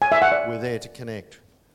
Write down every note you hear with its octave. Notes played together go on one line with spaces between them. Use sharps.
G#5
E5
F#5
D5